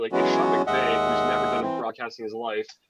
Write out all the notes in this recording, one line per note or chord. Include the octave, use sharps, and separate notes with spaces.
E3 F#3 G#3 B3 C#4 F#4
D#2 G#3 D#5 E5 F#5
E3 C4